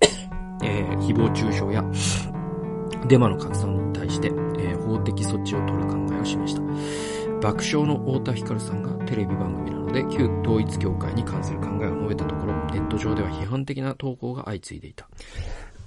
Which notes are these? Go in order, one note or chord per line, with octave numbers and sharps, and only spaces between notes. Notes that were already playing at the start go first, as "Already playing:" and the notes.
F#3
F#3
G1
G2
G1
G2
F#3
F#3
A1
A3
A3
D3
G2
A3
A1
A1
G3
G2
G3
G1
G3
G1
G3
D3
A3
A3
F#3
A2
A2
A3
F#3
F#3
G1
A3
A3
F#2
D#3
F#2
G1
G1
A3
A3
D#2
D#2
D#2
D#2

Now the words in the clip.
えー、誹謗中傷やデマの拡散に対して、えー、法的措置を取る考えを示した。爆笑の太田光さんがテレビ番組などで旧統一協会に関する考えを述べたところ、ネット上では批判的な投稿が相次いでいた。